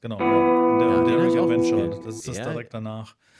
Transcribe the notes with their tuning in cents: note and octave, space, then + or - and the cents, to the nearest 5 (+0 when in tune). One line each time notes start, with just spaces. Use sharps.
E3 +35 B3 +15